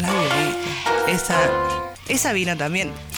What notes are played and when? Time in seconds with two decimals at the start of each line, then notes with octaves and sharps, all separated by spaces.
0.08 C#5 D5 C#6
0.31 F4 F5
0.86 E3 A#3 F#4 A#4
1.30 B3 C4 F4